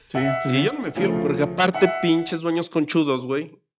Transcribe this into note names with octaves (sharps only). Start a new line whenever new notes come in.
E5 F#5
D2 C#3 F3 A3
E5 F#5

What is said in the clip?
Sí, sí, Y sí. yo no me fío, porque aparte, pinches dueños conchudos, güey,